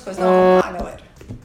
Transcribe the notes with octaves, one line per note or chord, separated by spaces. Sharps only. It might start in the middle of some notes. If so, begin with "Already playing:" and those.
F#3